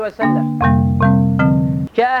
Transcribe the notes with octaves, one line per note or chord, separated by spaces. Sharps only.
D3 A#3 D4
F2 C3 G3 A#3
C3 G3 C4
D3 F3 C4